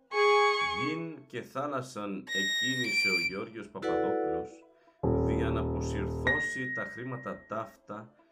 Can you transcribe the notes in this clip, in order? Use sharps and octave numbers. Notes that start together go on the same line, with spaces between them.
G#4 C#6
A#6
D7
E4 F#4 A4 B4 D5 F#5
D#1
A#6